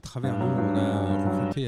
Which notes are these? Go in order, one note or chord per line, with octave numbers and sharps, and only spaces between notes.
G2
F#3
G2
C#4
C#4
G2
F#3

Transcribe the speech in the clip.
travers nous, on a euh, recruté